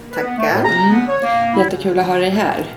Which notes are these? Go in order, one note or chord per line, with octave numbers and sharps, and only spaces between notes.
B4
B3
A3
A2
A#5
B3
C#5
A#3
E4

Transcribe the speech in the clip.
Tackar. Mm. Jättekul att ha dig här.